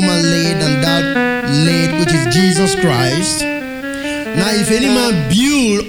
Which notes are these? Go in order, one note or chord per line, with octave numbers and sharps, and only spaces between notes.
D4
C#4
G3
C4
C#4
B3
B3
C#4
C4
D#4
F4
E4
F4
F#4
G4
F#4
F4
E4
D#4
D4
C4
C#4
D4
A3
A3
A#3
A3
G3
G#3
G#3
A3